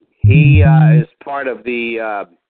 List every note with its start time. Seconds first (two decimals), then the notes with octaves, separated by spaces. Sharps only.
0.24 G#2
0.34 D#3
0.44 C#3
0.55 F#2
0.65 D#3